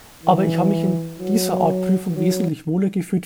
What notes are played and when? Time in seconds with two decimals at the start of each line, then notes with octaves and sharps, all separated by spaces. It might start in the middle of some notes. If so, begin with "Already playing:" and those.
0.23 E3
1.19 F#3
2.15 F#3